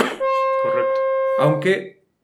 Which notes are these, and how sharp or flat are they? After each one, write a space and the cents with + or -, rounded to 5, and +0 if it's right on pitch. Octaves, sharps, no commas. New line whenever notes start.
C5 +30